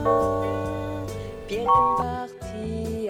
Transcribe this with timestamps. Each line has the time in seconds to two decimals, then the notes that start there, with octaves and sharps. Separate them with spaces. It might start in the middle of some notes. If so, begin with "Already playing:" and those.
0.05 A#4 C#5 E5 G5 C#6
1.65 B4 G5 A#5 C#6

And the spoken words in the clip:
Pierre est parti